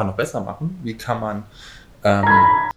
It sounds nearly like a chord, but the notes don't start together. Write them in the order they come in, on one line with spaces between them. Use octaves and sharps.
A#5 G#6 B5